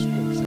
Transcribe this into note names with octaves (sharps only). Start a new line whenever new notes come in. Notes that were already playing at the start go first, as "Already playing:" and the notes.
Already playing: D3 A3 E4 F5